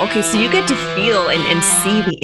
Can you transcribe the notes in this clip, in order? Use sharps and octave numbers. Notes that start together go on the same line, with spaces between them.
E3
F3
E3
F3
G3
F3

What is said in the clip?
Okay so you get to feel and, and see the